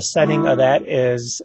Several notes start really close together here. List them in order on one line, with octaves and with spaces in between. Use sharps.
G#3 F#4 E4